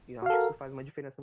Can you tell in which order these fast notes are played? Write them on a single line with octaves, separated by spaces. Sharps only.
F#4 F5 A4 A#4